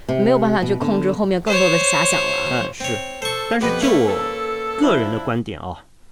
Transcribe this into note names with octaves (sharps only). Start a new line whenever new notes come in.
C3
B2
D3
C5 C#5
C4 C#5
A4 C5 C#6
F2 B3 G4 B4
A3 A#3 C#4 B4
A4
F3 D4 E4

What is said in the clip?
没有办法去控制后面更多的遐想了。嗯，是。但是就我个人的观点啊，